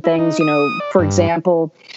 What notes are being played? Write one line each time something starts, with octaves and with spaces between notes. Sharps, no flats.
E4
D#4
D#6
D5
G2